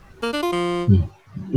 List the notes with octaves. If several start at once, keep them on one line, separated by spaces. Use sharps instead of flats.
A#3
D4
F4
F3